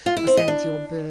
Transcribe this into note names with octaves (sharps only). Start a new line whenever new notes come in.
F4
E4
C4
D#5
D4